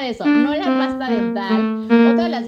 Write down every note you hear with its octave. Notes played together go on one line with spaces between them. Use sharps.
D4
C4
A#3
A3
A#3